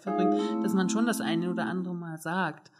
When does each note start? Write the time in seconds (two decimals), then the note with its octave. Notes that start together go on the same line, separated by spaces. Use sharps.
0.07 G#3 D#4 F4 G#4 C#5 F5
0.39 A3 C4 E4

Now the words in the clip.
verbringt, dass man schon das eine oder andere mal sagt.